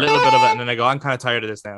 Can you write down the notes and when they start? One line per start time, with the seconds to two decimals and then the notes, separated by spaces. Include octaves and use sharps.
0.08 A4
0.16 B4
0.24 A4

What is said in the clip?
little bit of it and then I go, I'm kind of tired of this now.